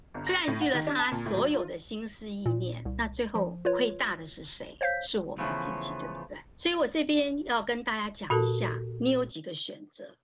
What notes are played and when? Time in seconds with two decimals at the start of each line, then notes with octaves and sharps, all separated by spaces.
0.14 G1
0.27 A#6
0.48 A2
0.61 F#5
0.74 D#3
0.87 D4
0.99 A5
1.12 A#2
1.26 A2
1.37 F#3
1.54 F4
2.46 A#2
2.85 C2
3.35 F3
3.65 F4 B4 C#5
4.81 C5 C#5 F5 G6 B6
5.38 C#3 E3 F3 A3 B3
8.30 A#2 F#4 A4 A#4 A5